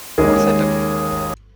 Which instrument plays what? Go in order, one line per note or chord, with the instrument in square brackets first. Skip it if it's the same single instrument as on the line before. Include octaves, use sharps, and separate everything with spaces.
[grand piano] D#2 D#3 G#3 C#4 G#4 A#4